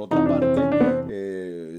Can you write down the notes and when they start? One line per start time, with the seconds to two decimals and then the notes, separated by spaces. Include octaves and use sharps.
0.11 F2 C3 E3 D#4
0.26 D4
0.42 C4
0.57 C#4
0.72 D4
0.81 B3
0.87 C4